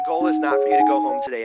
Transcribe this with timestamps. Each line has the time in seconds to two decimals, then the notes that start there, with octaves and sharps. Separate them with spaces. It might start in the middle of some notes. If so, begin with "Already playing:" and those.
Already playing: F#5
0.21 D#4
0.51 G#4 C#5
0.72 F#5
0.80 D#4 G#5
1.09 C#5